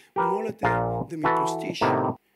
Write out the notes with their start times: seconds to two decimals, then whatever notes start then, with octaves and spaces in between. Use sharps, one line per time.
0.16 G4 A#4 B4
0.63 A#1 A#2 F4 A#4 F5
1.24 E3 F#4 A4 B4
1.81 A2 C3 D#3 A#3 B3